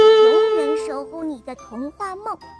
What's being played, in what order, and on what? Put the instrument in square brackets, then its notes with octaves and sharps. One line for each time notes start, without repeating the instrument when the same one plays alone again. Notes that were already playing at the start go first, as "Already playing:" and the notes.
Already playing: [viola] A4